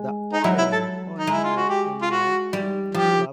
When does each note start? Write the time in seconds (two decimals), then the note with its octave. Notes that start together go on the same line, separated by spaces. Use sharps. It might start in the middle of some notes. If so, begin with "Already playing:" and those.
Already playing: G#3
0.33 D#4
0.44 F#3 E4
0.58 E4
0.72 A4
1.19 D#4
1.27 G#3 E4
1.44 F4
1.57 F#4
1.69 G4
2.02 F4
2.11 F#4
2.53 G3
2.94 F3 G4